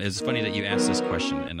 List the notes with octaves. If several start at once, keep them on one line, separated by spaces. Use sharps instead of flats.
D#3 A#3 D#4
D#3 F#3 B3 D#4 A#4
C#4